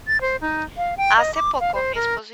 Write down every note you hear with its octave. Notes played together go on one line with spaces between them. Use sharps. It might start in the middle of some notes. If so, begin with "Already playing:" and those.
A6
C5
D#4
F5
G5
D#5
D6
F5
C5
A#4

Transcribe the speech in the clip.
Hace poco mi esposo